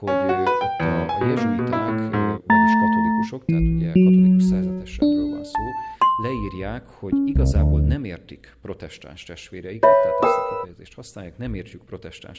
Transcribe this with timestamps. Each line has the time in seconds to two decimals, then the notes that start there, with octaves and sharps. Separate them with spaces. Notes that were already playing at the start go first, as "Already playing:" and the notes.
0.07 C#4
0.29 F#4
0.47 B4
0.61 G5
0.80 E2
1.09 G#5
1.21 B2
1.37 A#3
1.59 B2
1.73 E4
1.88 A2
2.13 G#2
2.50 A3 A#5 A6
3.49 E3
3.96 F#3
5.02 D4
5.55 A5
6.02 C6
7.12 C#4
7.35 C2
7.55 D2
9.83 B4 C#5 E5
10.22 A#4 G5 D#6 E6